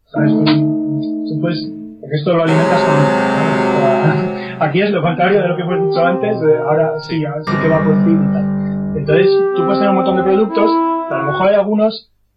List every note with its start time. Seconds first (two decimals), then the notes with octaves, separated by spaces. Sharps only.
0.16 A3 D#4
2.47 C3 F#3 G#3
5.04 B3
5.20 F#4
5.33 D#3
5.69 G4
5.95 C4
6.19 B2
6.44 A#4
7.47 G1 D3 G3 C4 D6 A#6
9.07 G4
9.51 C4
10.49 E4
11.08 F#4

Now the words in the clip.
¿Sabes? Tú, puedes, porque esto lo alimentas con un feed, ¿vale? Esto, aquí es lo contrario de lo que hemos dicho antes, eh, ahora sí. sí, que va por feed y tal. Entonces, tú puedes tener un montón de productos, pero a lo mejor hay algunos